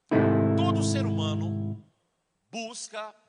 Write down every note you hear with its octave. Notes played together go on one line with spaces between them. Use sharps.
G#2 C3 D#3 A3 D#4 E4